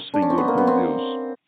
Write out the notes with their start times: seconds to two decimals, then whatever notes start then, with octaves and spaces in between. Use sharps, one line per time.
0.14 D4
0.22 C#4
0.30 C4
0.38 B3
0.48 A#3
0.58 B3
0.67 C4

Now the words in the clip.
Senhor teu Deus.